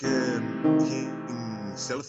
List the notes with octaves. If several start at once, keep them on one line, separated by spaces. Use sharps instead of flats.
C3 E3 A3 C4 D#4
C3 D#3 E3 A3 C4 D#4